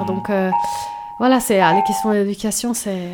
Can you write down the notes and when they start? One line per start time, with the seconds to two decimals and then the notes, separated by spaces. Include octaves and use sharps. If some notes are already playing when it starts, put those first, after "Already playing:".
Already playing: G#5 A#5
0.52 G#5 A#5
1.62 A#5
1.71 G5 A5